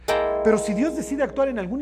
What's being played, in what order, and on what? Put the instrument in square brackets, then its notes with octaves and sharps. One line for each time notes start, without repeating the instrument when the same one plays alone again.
[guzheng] G#3 A#3 E4 G5 A5 A#5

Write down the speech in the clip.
Pero si Dios decide actuar en algún